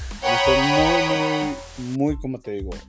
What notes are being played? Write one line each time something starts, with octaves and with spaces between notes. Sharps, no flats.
C#5 F#5 G5 A#5 B5 D#6